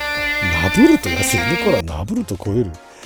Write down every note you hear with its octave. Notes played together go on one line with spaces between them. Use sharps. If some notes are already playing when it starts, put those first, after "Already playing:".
Already playing: D4
C4
C4
C4
A#3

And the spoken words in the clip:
なぶると痩せ犬からなぶると超える